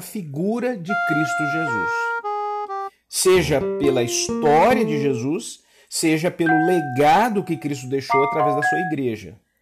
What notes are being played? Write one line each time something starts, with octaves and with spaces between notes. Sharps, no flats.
F5
F5
A#4
G#4
G4
D#2
G3
F4
A#3
A3
F#5 G6
F5 A#5 D6 C7
D#5 F#5 C6
F#5 G#6